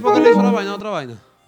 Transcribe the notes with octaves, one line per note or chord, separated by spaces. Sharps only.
G#4
D#4
A#4
G3